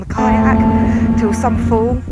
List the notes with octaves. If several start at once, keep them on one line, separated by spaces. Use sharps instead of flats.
F2 A3 A#3 C4 A5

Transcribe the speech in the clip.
the kayak till some fall.